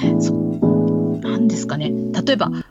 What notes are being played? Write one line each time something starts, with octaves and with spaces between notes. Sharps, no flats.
A2 E3 G#3 B3 D4
A2 E3 G#3 B3 D4
B2 A3 C#4
B2 A3 C#4
E3 B3